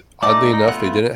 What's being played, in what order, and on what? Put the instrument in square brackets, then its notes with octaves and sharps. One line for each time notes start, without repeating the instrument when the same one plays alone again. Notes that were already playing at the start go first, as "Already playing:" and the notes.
[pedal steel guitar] A3 D#4 [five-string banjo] D5 A5
[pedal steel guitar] D#4
[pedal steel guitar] A3 B3 F4 [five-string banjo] F#5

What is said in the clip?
oddly enough, they didn't